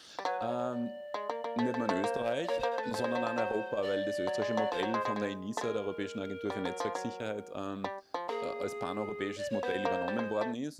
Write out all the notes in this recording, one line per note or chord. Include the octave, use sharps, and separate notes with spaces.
G3
F#3 B4
C5
C#5
C#5
D5
G#3
A#3
A#3
A3 C5
A3
A3
A#3
D5
A#3 C#5
C5
A#3
C5
A3 B4
A3 C5
G#3
F#3
F3
F#3
D5
F#3
G#3
F#3
F3 C5
F#3
G#3
G#3
G#3
A3
G#3 A#4
G3
F#3
F3
F#3
G3
F3
A#3 G#4
D5
C#5
B3 C5
A#3
G3
G#3
A3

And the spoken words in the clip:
Ähm, nicht nur in Österreich, sondern auch in Europa, weil das österreichische Modell von der ENISA, der Europäischen Agentur für Netzwerksicherheit, ähm, äh, als paneuropäisches Modell übernommen worden ist.